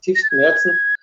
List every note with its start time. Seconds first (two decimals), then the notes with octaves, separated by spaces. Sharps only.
0.15 A#6
0.23 A6
0.30 G#6